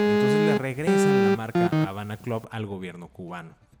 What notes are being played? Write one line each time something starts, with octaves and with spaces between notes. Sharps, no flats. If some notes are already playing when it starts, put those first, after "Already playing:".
Already playing: G#3
G3
F3
D#3